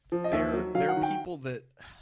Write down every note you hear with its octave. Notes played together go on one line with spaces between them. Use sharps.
F3
D#5
D#2 E5
F#3
F#3 F5
F#5
D#3
G5